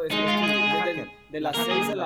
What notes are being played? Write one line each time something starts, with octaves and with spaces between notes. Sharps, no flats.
G#3 D#4
F4
G#4
A#3 A#4
G#4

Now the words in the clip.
Es, es que, güey, La de, de- de la las hacker 6 de a la